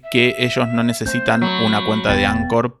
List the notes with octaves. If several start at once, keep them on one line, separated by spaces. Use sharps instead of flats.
E5
A3 C4 C5 G6
F#3 B5
E1 E2 B3 G5 A6